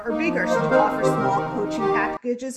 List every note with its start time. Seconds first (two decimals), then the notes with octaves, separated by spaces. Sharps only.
0.09 A#3 D#4
0.25 F3
0.41 A#3 D#4
0.50 C5
0.56 D#3 A#4
0.71 C4 D#4 C5 F5
0.87 C3
1.02 D#3 C4 G4 C5
1.17 C3 A#4
1.32 D#3 C4 D#4
1.48 F3
1.64 D#4
1.78 D#3 G4
1.95 A#3 D#4